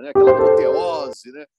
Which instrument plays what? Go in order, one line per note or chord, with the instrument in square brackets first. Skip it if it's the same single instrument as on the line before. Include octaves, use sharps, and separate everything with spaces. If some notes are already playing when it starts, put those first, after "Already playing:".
[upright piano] G4
C5
A4